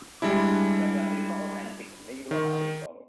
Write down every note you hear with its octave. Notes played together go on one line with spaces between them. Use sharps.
G3 G#3 D4 E4
D#3